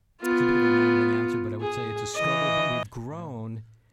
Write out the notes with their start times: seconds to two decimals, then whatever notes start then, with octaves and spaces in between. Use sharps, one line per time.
0.21 B3 F4
1.61 G#4
2.15 E3 D#5